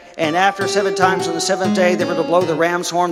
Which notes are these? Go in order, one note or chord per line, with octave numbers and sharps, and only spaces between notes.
D5
G4
F3
F#4
G#3
C#4
D#3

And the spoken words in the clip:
And after seven times on the seventh day, they were to blow the ram's horn,